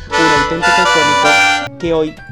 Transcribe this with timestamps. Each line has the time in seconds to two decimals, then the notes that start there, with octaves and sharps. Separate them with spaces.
0.12 D4 A4 B4
0.63 B4 F5 A5
0.85 B4 D5
1.24 D4 F5 G5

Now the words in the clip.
un auténtico icónico que hoy